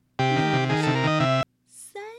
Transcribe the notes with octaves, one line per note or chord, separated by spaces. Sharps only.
C3 G4
D#3
C3
D#3 G#4
C3 A4
A#4
D#3 D#5
C3 E5